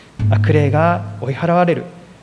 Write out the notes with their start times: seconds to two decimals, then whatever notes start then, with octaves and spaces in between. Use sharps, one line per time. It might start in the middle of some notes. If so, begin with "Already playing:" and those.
0.19 G#2 A#3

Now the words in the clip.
悪霊が追い払われる。